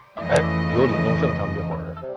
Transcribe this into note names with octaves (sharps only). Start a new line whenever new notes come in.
F2 C#3 E3 A3 D#5